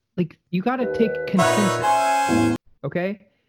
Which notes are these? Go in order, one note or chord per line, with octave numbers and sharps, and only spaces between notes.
D#2 B4
A#2 D#4 B4 C#5 E5 F#5 F#6
C#4 C5 G#5
A1 E2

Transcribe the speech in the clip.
like you got to take consensus. Okay.